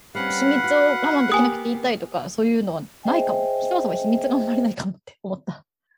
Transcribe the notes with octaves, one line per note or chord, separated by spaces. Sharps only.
G3 C4 C#4 B4 F5 F#5
F#4
A#3 B3 G4 G#5 D#6
G#4 C5 D#5 E5 G5 G#5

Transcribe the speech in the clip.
秘密を我慢できなくて言いたいとか、そういうのはないかも。そもそも秘密があんまりないかもって思った。